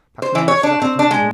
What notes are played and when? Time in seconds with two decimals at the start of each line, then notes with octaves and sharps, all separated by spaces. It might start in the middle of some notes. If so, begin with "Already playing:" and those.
0.22 C5
0.35 E3
0.48 C#5
0.63 D4
0.82 C4
0.99 D4
1.11 G#3